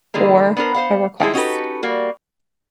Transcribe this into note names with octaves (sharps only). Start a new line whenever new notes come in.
D3 E3 G3 G#3 A#3
B3 D4 A4 A#4 C5
C5 F5 F#5
D#3 F3 G#3 E4 G#4
C#4 D#4 F#4 G4 A4 B4
G3 A#3 F#4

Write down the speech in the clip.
or a request.